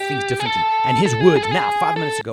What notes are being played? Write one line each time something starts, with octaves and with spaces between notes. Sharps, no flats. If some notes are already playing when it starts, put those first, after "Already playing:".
Already playing: G4
G#4
A4
A4
G#4
G#4
A4
G#4
A4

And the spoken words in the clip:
things differently. And his words now, five minutes ago,